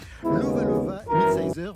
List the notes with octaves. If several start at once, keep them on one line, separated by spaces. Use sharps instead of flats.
D#2 C#3 G#3 B3 E4
G#4
G#1 F#2 E3 A#4